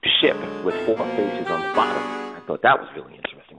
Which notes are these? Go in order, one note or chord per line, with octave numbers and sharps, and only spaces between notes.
D3 F#3 G#3
F2 B2 D#4 F4 A4 E5
B2 F3 A#3
G4
G3 B3 D4 F#4 G#4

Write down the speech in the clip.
ship with four faces on the bottom. I thought that was really interesting.